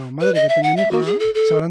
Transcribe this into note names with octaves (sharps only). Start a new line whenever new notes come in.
B4
D#5
E5
F#5
E5
F#4
G#4
A4
A4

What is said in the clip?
o madre que tengan hijos, se habrán